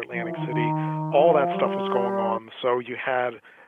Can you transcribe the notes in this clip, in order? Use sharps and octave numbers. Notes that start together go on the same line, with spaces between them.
F3
E3
D#3
D#3
E3
F3
G3